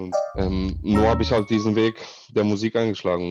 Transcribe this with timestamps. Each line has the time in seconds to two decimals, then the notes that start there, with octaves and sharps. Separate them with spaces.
0.12 D5 D#5 F5 G5
0.35 A#1 E2
0.93 D#2 C#4 A#5 E6
1.38 C#6